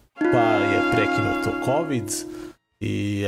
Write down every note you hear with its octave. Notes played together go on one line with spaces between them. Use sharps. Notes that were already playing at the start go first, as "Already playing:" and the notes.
C#4 D#4 F4 F5